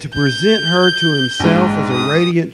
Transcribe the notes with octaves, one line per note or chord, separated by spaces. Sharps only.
G6
A#1 G#2
D#6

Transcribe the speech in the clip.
to present her to himself as a radiant